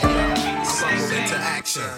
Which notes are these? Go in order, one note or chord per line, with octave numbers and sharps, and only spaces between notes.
D#2 D3 A3 D4 D5
D#5
F#5
G5
A5
A#5
G6
A#2 G3 D4 A#6
A6
G6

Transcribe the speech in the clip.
Hey yo, be the I same rumble into action.